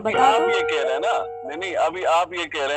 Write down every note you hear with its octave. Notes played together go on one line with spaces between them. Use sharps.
A#4 F#5 G5 A#5